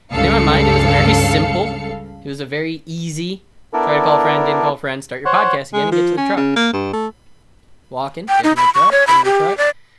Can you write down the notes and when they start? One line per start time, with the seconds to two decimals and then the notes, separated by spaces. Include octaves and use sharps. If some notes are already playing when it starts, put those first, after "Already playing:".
0.12 C#2 G2 C#3 A4 F5 C#7
3.73 B3 D4 E4 A4 A#4 D5
5.25 C5 C#5 F#5
5.73 G#3
5.92 F3
6.17 C#4
6.37 C#3
6.56 A#3
6.73 G2
6.93 A3
8.28 G5
8.44 D#4
8.57 B5
8.75 C#6
8.92 C#5
9.07 B5
9.25 G4
9.58 D5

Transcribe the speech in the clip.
And in my mind, it was a very simple, it was a very easy try to call a friend, didn't call a friend, start your podcast again and get to the truck. Walking, get to my truck, get in the truck.